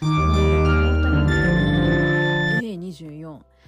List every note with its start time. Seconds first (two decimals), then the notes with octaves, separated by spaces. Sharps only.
0.02 D#3 D6
0.17 D#2
0.33 G3 D6
0.50 G3
0.65 D#2 F6
0.81 D#2
0.96 D#2
1.12 D3
1.27 A1 A6
1.43 F3
1.59 G2
1.75 F3
1.91 D3
2.07 D3
2.22 D3